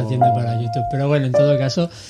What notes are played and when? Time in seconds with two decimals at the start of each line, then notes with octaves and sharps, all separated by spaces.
0.21 F5
1.34 D5